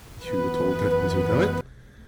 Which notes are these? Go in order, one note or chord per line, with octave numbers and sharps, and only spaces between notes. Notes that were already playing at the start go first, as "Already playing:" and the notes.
F#2 E3 B3 B4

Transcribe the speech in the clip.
2012-2013, så vidt jeg vet.